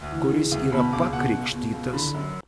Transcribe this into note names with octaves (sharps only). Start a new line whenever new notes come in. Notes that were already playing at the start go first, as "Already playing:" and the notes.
Already playing: D2
E3
C#3
D2
B2 B5
C#2 D6
B2 F#5
C#2
B2
C#2
D3 B5
F#2